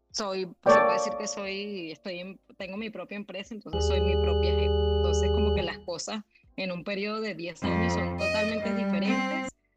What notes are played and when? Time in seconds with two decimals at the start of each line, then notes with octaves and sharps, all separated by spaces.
0.66 A#3 A4 C#5 D5 G5
3.73 D#2 G3 G#4 F#6
7.62 F2
8.19 D#5
8.61 G3
9.05 C4